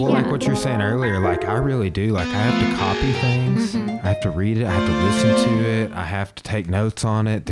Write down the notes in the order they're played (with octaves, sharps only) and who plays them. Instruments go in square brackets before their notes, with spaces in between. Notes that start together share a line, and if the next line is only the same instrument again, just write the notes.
[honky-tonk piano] F#3 G3 A3 B3 C4
G#3 C4
B5 G6 G#6 A#6 C7
F4 F#4 G#4 A4 D#5 E5
[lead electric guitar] B3
[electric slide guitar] F3 A3 F4
[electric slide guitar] A#3 [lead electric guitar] F#4 G#4
[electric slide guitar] F#2 B2 A#4 [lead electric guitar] G4
[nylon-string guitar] G3
A#2
F5
D#5
[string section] A3 F4 C5 D5